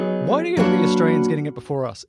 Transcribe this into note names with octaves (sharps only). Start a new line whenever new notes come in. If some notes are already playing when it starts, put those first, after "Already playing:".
Already playing: F#3 B3 D#4 G#4
F#3 A#3 D4 F#4 B4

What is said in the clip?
Why are the Australians getting it before us?